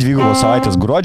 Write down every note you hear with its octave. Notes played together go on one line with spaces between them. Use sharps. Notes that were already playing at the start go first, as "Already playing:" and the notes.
C4